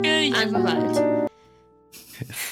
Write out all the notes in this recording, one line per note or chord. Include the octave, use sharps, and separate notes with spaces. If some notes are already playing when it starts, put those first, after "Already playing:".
Already playing: A#2 G4
A#2
A#2 F#4
D#4
A#2
D4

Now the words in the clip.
einfach- Anwalt.